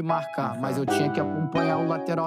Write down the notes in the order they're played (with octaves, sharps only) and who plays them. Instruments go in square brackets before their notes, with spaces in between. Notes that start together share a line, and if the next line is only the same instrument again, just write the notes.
[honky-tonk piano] E5 G#5
[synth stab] G#2 G4 [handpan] E4 F#5
[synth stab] G2
[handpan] C#4 F#4 [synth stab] D#5 G5 D7 [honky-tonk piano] G#5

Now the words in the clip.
marcar, Marcar. mas eu tinha que acompanhar o lateral